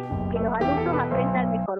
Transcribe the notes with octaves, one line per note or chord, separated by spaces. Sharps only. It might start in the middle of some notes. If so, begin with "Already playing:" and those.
Already playing: B2 G4
F#1
A3
E2 G4
A4
B2
B4
B1 C5
B1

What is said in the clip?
que los alumnos aprendan mejor.